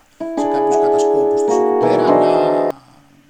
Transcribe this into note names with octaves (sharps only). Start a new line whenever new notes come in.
E4
D4 G#4 B5
E5 F#5
A#3 F#4
B2 D#3 E3 C#5
E3 D4 C5 D#5